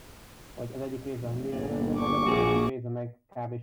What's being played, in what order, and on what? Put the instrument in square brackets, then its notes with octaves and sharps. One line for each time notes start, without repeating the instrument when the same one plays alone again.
[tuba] F1
[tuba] G1 [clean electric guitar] A#2
[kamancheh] C#6 D6
[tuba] A#1 [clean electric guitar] F#4 G#4